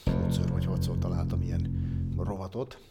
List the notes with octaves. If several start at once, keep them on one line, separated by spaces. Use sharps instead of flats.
F1 E2